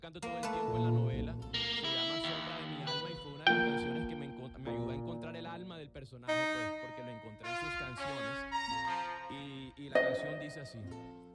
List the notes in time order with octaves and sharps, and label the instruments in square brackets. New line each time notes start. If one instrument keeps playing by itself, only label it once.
[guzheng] A#3
A3 B4
[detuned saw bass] A#2
B1
[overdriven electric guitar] A#3
E4
D#2
B4
[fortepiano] F3 A#3 [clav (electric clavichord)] G5
[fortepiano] A#2
[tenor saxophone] D#4
[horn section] F4
C#4
A#5
F3
[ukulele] D#5